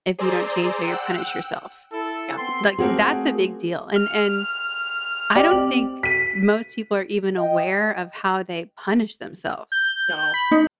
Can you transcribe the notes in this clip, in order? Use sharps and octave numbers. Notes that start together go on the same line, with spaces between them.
G#4 C5 D5 A#5 C6 E6
F#5 G5 E6 F#6
E4 A4
B3 C4 C6
A3 A#3 C4 F#4 G#4
F6
G4 D5 D#5
C4 F#7
B6 D#7
D#5 G5
G6
B5
D#4